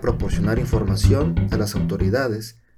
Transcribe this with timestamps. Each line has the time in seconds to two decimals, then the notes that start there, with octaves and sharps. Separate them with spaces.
0.08 D#3
0.21 D#3
0.32 E3
0.44 D#3
0.57 C#3
0.73 A#2
0.88 G#2
1.04 G2
1.21 E2
1.37 G2
1.52 G2
1.76 E2
2.00 G2